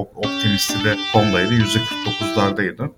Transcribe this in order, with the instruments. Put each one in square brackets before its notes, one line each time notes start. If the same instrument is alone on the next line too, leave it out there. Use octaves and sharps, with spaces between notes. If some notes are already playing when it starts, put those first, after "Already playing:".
[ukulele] C#4 [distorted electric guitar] G4
[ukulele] D4 [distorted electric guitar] G4
[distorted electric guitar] A4
G4
[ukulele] E4 [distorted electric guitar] A4
[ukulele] E4 [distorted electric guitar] B4
[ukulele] D4
[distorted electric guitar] G4
[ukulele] E4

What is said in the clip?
optimisti de Konda'ydı. %49'lardaydı.